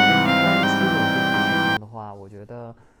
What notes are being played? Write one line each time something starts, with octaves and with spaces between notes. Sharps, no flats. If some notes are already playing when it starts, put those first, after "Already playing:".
Already playing: G#2 G3 C4 F#5
E3
C4 F5
G3
G#2 G5
E3
C4
G3
G#2
E3